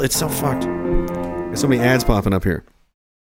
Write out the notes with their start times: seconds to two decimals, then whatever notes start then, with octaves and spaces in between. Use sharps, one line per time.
0.14 F1
0.38 F2
0.61 F3
0.85 F3
1.08 F2
1.32 F3
1.55 G2
1.79 F4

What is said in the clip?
It's so fucked. There's so many ads popping up here.